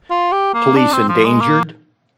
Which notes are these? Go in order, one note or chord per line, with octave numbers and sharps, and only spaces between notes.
F4
G4
A#3
D4
C4
F3
G#3
A#3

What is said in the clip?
police endangered,